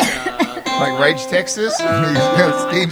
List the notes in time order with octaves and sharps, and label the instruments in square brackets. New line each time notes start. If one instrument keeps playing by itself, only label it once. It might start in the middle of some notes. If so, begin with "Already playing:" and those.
[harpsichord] C4 C5
[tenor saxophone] E3 [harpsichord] E4
[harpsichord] C4 [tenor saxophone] D4